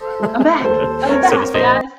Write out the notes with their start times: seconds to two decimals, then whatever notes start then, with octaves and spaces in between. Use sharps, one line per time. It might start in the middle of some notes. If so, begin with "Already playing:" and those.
Already playing: A4 C5
0.20 A3
0.64 D#2 A4 C5
1.09 C4 A#4 C#5
1.54 A#1 C5 D#5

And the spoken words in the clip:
I'm back. I'm back, so to speak. guys.